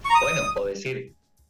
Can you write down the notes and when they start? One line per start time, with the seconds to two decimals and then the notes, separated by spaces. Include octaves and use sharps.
0.05 C#6
0.10 A#5
0.15 D#6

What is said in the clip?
bueno, o decir,